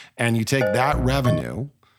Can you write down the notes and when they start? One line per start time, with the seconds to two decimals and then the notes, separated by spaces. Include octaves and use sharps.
0.61 C5 D#5 G#5
0.93 A#1
1.25 A#2 D#3 D#5 C#6